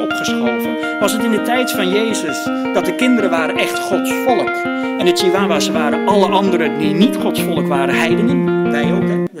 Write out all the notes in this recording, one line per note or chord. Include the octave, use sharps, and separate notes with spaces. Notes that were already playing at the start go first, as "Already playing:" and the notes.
Already playing: D#4
F5
A#3
A#4
D#4
F5
C4
A#4
D#4
F5
C4
A#4
D#4
F5
C4
A#4
D#4
F5
C4
A#4
F4
F5
C4
A#4
F4
F5
C4
A#4
F4
G#4
G3
D#4
A#3
G#4
G3
D#4
A#3
G#4
G3
D#4
A#3
F3
F3
F4
A#3
F3
F3
F4
A#3
F3
F3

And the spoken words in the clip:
opgeschoven. Was het in de tijd van Jezus dat de kinderen waren echt Gods volk? En de chihuahuas waren alle anderen die niet Gods volk waren, heidenen. Wij ook, hè? We